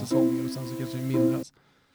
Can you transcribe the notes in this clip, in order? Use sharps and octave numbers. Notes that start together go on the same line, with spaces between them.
C4 E4
C4 E4